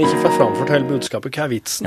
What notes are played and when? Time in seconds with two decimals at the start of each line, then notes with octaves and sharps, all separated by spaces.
0.02 D#3 F#3 A#3 B5
0.26 A#5